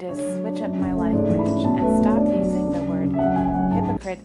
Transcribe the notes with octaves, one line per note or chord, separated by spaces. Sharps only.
D3 C#5
F#3
D4
F#2
C#3
A3
G#2 D5
E3
B5
C#4
B2 A5
A3 B4
B2 C#5
D3 D5
F#3
D4
C#3
F#3
C#3
E5
F#2 F#5
C#3 G#5
F#5
F#2 G#5
G#2 A5